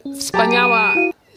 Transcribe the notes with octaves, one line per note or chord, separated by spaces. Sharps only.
C#4
F#3 G4 G#4 A5 A#5 C#6 A6
D#7
E4 F#4 F5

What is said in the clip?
wspaniała,